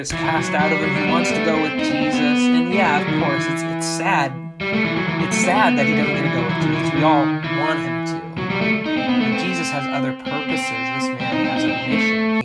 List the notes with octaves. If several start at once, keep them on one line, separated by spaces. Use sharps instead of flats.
E3
E3
F#3
G3
F#3
G3
B3
G3
A3
C4
D#4
C4
C4
B3
A3
G3
F#3
D#3
E3
G3
A3
E3
F#3
E3
F#3
A3
C4
B3
A3
A3
G3
E3
E3
F#3
E3
D#3
E3
E3
D#3
E3
F#3
G3
A3
D#4
C4
B3
A3
C4
C4
C4
C4
D#4
C4
D#4
C4
A3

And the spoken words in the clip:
it's cast out of him. He wants to go with Jesus. And yeah, of course, it's it's sad. It's sad that he doesn't get to go with Jesus. We all want him to. But Jesus has other purposes. This man has a mission. He